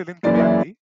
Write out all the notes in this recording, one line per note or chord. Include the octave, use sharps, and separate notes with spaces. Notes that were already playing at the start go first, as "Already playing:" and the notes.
F#2 C#3 E3 A#3 D5
E5